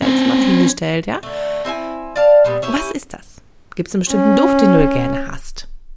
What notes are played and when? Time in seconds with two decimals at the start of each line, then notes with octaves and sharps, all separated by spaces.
0.03 C4 C#4 C5
1.23 D3 A3
1.65 C4 E4 E5 G#5
2.16 D5 F5 A5
2.45 A#2 G3 B3
2.62 C#4 E4 G4
4.11 C#4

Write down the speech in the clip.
jetzt mal dahingestellt, ja? Was ist das? Gibt es einen bestimmten Duft, den du gerne hast?